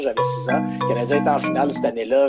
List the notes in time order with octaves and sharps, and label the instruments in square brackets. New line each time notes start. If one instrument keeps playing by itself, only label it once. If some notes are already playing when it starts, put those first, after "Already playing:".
[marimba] C3 B4 B5
G3 B3 D#4
C3 B4 B5
G3 B3 D#4
F3 D#4 D#5
B3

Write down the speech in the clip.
J'avais 6 ans. Le Canadien était en finale cette année-là.